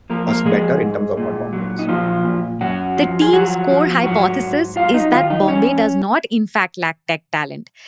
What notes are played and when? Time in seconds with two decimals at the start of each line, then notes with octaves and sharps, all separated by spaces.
0.10 F3 A#3 A#4
0.28 A#3 A#4
0.45 F3 G#3 G#4
0.82 G#2
1.17 A#2
1.53 F#3
1.79 D#4
1.89 A#2 F3 F4
2.25 A#2
2.61 F#2 F#3 F#4
2.97 F3
3.22 G#4
3.32 F3 F#3 F#4
3.69 F3
4.04 G#2 F#3 F#4
4.41 G#2
4.76 F#3 F4 F5
4.94 D#4 D#5
5.12 D#3 F4 F5
5.30 D#4 D#5
5.48 F2 C#4 C#5